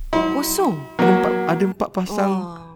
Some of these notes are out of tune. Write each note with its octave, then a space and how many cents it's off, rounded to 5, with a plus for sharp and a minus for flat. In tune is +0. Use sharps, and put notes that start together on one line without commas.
F#3 +0 E4 -40 C6 +0
F#3 +0 A#3 +25 F#4 +5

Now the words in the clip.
Kosong. ada empat ada empat pasang Oh.